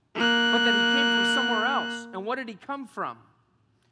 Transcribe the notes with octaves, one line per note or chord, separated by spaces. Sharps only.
A#3 F#6